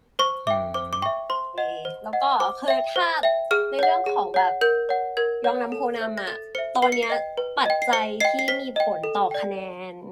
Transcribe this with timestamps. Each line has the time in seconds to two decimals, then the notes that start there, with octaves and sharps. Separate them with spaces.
0.19 C5 C#6
0.47 E5 G5 D6
0.74 C5 D6
0.93 D6
1.02 E5 G5 C#6
1.30 C5 C6
1.58 D#5 F#5
1.85 C5
2.13 D#5 F#5
2.40 C5 D6
2.68 E5 G5
2.96 C5
3.23 E5 G5
3.51 G#4 F6
3.79 C#5 F#5
4.06 G#4
4.34 C#5 F#5
4.61 A#4 G6
4.89 C#5 F#5
5.17 A#4 G#6
5.44 C#5 F#5
5.72 A4
6.00 C5 E5
6.18 A#6
6.27 A4 A6
6.55 C5 E5 C#7
6.82 B4 C7
6.92 C#7
7.03 C7
7.10 D#5 G5
7.37 B4
7.66 D#5 G5
7.82 C7
7.93 C5 C#7
8.20 D#5 G5 C7
8.39 C7
8.48 C5 B6
8.76 D#5 G5
9.04 A4
9.31 D5 G5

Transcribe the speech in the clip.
อืมแล้วก็คือถ้าในเรื่องของแบบยองนัมโฮนัมอะตอนเนี้ยปัจจัยที่มีผลต่อคะแนน